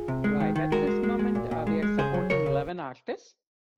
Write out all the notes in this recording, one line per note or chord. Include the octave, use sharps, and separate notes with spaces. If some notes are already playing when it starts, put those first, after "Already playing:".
Already playing: F4 G#4
C3
G#3
D#3
D#3
G#3 F#4 A#4
G#3
G#3
G#3
A#2
A#2
G#3
G#3
C#3 G#4 C5
F#3
C#3 A#4 C#5
C#3